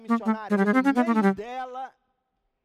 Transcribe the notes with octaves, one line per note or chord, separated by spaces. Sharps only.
A#3
A3
G#3
G3
G#3
C4
C#4
B3
A#3
A3
G3